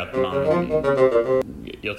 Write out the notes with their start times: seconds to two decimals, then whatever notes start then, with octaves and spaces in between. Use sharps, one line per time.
0.13 C3
0.32 C#3
0.44 D#3
0.50 F3
0.69 D#3
0.83 C#3
0.96 C3
1.11 A#2
1.25 C3